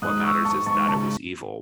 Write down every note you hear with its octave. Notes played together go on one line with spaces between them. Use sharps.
G#2 D#6 F#6
G#2 C#6 E6
G#2 A5 C#6
G#2 A5 C#6
C#3 A5 C#6